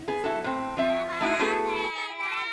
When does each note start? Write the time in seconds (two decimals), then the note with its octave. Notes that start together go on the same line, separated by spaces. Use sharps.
0.08 B3 G#4
0.24 E4 F#4 A4
0.44 A2 C4
0.77 F3 C4 E5
1.21 A3 D#4 E4 F#4
1.39 A3 B3 E4 F#4 G#4 A4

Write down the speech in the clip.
lo usaban? Para celebrar